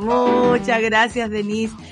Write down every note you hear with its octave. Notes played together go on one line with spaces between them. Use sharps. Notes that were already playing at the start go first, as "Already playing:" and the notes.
D#5 E5 G#5 D6
A3 B3 D4 E4 F#4 G4
E2 D#3 G3
G3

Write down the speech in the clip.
Muchas gracias, Denise.